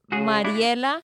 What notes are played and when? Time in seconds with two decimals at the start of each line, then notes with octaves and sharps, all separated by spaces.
0.12 C#3 F#4 G#4
0.44 D4 E4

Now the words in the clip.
Mariela